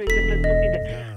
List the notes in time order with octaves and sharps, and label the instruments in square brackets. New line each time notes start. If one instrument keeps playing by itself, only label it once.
[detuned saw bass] E1 [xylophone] A4 B6
[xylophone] D#5